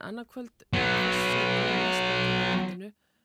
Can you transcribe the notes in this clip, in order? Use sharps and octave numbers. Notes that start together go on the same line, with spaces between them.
F#3 B3